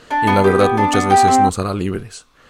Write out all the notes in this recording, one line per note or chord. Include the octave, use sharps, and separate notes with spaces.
D4
B3
G4
B3
D4
B3
G4
C4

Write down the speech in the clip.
y la verdad muchas veces nos hará libres.